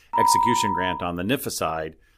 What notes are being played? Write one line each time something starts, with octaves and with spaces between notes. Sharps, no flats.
A#5 B5